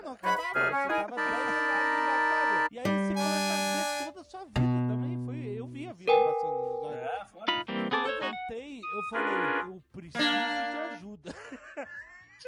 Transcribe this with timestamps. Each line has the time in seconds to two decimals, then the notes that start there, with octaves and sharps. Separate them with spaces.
0.24 G#2 F#3 C#5 F#5 B5
0.37 B5
0.54 D2 C3 G3 G#4 F6
0.71 C#4
0.89 D#4 E4 G#4 A#4 G#5
1.17 D#4 A#4 D5 A5 B5
2.85 G3
3.17 D4 G#5
4.56 B2
6.08 A#4 B4 G5 G#5
7.48 D#4 F4 B5
7.68 E3 G3 A#3 C4
7.91 B3 C4 G#4 A5 D6
8.05 A4 C5 C#5
8.21 G#3 D#4 F#4
8.33 F#5
8.82 D#6
9.13 C#4 D4 F4 G#4 A#4 B4
10.15 A#3 D4